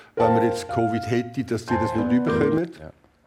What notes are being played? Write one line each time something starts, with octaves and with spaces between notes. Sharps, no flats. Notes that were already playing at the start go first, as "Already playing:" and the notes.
A#4 C5 F5 G5 A5
F5
C5 G#5 A5 C6 G6
B3 D5
E2 A2 A#4 C6 D6 G6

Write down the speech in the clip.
wenn man jetzt Covid hätte, dass die das nicht überkommen.